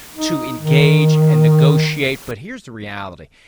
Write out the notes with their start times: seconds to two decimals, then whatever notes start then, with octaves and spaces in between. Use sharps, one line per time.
0.14 D#4
0.59 D#3